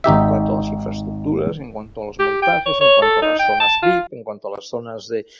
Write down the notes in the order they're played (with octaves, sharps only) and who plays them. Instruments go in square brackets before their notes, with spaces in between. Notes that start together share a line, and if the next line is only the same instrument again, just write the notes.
[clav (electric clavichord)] G#1 D#4 G4 E5
[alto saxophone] G4
G5
C#5
C#5
A4
D#4
G5
A5
F4